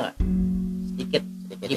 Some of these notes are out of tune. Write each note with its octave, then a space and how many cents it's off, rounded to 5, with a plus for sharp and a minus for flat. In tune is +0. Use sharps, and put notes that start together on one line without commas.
F#3 +0 A#3 -25